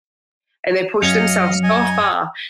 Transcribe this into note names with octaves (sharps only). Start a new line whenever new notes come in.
F#2 C#4 D#5 F5 C#7 F7
D#5 G#5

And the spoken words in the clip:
And they push themselves mm. so far